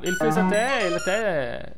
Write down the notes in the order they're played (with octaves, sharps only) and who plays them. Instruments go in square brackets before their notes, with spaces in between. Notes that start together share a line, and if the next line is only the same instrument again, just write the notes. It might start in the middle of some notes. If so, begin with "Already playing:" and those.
[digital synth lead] F#6
D#3
F#3
B6
C#5
D#5
F6